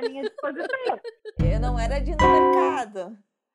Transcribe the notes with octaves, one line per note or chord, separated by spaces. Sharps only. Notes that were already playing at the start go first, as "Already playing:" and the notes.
G1 D3
C#4 D#4 F#4 C5 B5